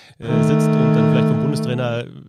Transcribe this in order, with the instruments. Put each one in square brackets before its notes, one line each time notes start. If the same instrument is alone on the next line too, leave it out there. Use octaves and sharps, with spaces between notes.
[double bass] D#3 A3